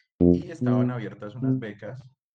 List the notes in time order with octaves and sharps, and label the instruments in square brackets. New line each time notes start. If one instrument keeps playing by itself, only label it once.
[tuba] F2
B2
C3